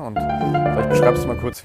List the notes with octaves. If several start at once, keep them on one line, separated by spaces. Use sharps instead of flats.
D2 F5
G5
D3 F3 G5
F5
D2 D5
C5
D3 F3 B4
D5
E1